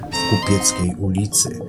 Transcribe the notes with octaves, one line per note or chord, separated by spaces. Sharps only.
A3 C4 A#5
C4 D#4 C6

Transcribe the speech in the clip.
w kupieckiej ulicy.